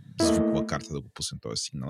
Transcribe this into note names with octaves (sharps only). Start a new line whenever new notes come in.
A3 A#3 E4 D#5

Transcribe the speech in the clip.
звукова карта да го пусне този сигнал.